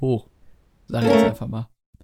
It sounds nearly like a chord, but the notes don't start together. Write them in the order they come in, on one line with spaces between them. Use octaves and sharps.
A#3 A4 C#4 A#4 A3